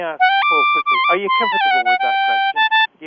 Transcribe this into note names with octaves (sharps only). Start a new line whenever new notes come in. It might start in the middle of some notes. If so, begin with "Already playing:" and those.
F#5
G5
D6
D6
C6
D6
C6
B5
A5
G5
F#5
F#5
G5
A5
A5